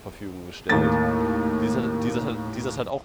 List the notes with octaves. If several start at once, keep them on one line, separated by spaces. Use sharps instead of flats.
D#2 A2 A#3 A6